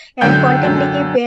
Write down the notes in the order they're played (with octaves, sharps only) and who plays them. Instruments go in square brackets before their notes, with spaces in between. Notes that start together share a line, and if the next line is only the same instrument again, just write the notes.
[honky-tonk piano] F#2 D3 F#3 G5 G6
F#2 D3 F#3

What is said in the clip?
कंटेंट लेके